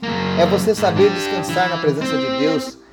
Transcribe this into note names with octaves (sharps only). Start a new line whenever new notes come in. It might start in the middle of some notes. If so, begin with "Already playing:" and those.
F#2 A#3
G#2
D4 G4
E3
C4